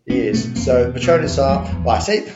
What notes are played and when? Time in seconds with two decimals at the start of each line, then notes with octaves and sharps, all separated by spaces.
0.10 B2 B3 C#4
0.33 B2 A3 B3
0.56 E2 A#3 C4
0.79 B2
1.03 B2
1.26 E2
1.49 E2 F#3 G#3
1.71 E2